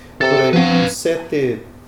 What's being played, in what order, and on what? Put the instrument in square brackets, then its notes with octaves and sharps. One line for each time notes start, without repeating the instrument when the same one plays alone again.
[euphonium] C3 [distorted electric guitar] A4 [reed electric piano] A6
[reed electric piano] F3 C4 [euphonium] B3 [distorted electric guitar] B4 F5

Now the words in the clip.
Torej, vse te,